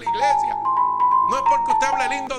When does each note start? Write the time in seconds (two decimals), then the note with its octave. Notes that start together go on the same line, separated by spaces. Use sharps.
0.06 A#5
0.21 G#5
0.30 A5
0.65 C6
0.77 B5
1.00 B5
1.11 C6
1.46 A#5
1.70 A5
1.92 G5